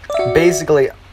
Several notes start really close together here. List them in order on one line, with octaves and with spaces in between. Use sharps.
D5 E5 F#4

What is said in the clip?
basically,